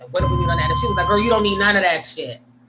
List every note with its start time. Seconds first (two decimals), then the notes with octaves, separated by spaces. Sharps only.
0.20 D2 A2 C3 C6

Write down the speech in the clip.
And what do we need on that? And she was like, girl, you don't need none of that shit.